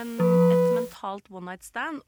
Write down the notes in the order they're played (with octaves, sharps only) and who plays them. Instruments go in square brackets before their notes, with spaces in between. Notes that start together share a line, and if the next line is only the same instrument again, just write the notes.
[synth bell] F3 [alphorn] B4